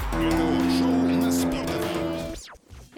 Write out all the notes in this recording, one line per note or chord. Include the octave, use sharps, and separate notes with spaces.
E2
F2
E2
F2
E2